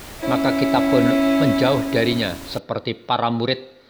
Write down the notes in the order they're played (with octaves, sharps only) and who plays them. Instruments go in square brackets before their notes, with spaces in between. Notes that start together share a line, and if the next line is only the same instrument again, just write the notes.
[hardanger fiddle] C#4 E4